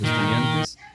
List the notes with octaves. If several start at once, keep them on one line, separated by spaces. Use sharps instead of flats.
A#2 D#3
A#2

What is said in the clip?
estudiantes.